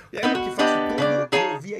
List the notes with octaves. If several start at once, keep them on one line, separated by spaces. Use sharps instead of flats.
B3 C4 D#4
F#4
B3 D4 G4 D#5
C#3 D4 D5
D#4 G#4 C#5 F5 F#5 A5